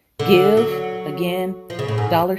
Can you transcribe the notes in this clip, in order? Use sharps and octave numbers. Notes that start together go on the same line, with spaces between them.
D3
F#3
F3
C#3
A2
G#2